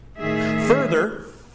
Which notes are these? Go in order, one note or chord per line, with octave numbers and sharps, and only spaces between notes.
A2 D#3 G#4 E5